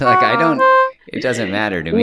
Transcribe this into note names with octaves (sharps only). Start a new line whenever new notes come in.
F#4
A#3
C5